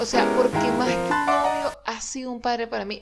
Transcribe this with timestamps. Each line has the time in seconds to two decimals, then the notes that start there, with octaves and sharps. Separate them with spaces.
0.13 G#3 B3 C#4 E4 G4 A#4
0.53 D#2 D#3 G#3 E4 G5 A#5
0.83 F3 C4 A#4
1.11 A5 B5 C6 F#6 A6
1.27 D5 E5 F#5 C6 D6 F#6
1.44 D5 D#5 F#5 A#5